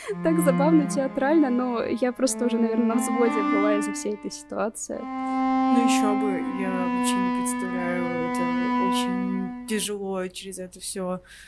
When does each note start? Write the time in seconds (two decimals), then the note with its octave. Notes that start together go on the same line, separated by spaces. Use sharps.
0.12 F3
0.81 G#3
2.20 A3
2.89 C4
3.25 D4
4.98 C4
6.37 B3
7.76 B3